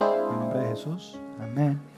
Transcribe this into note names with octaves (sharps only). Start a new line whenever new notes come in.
G#3 C4 D4 E4 G#4 C5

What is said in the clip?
En el nombre de Jesús, amén